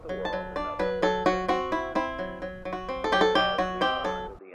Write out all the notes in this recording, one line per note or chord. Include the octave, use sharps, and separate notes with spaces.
F#3
A5
F#3
D4 D5
F#3 B4
F#3 A4
F#3 F#4
C4 F#4
E4
C4 E4
F#3
F#3
F#3
F#4
C4
A4
F#3 G4
A4
F#3 G4
F#3 F#4
C4 G4
F#3 A4